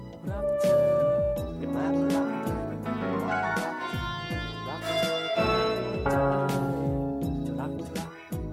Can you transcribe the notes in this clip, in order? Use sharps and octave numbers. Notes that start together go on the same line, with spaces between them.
D5
F#1 B2 C#4
B2 E3 A3
A3 B3 A4 E5
F#3 G3 C#4 F#4 A#4
C6
E5 F#5 G#5 F6 F#6 C#7
A#5 C#6 A6
F4
E5 F5
B2 A3 E6
C#3 C#4 C#5 G5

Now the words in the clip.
รักเธอแต่มากก็รักที่ใครก็รักเพราะฉันรักอยู่แล้วรักเธอเต็มหัวใจจะรักจะรัก